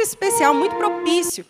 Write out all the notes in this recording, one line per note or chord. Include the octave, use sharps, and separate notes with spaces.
A#4
F4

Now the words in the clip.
especial, muito propício.